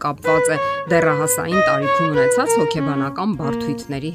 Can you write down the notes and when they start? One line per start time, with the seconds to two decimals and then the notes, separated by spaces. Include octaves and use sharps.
0.25 B4
0.56 C#5
0.89 B4
1.52 D#5
1.83 C#5
2.14 B4
2.46 A#4
2.78 C#4
3.42 A#3